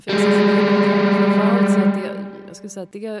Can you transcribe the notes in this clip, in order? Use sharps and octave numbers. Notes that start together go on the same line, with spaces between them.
G3 G#3